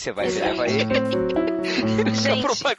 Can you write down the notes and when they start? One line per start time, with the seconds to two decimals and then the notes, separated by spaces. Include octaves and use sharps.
0.21 F#3
0.44 E4
0.67 A2
0.90 C4
1.13 F#3
1.36 E4
1.59 F#3
1.82 A2
2.05 A2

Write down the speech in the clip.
você vai, você Exato. leva ele. Gente,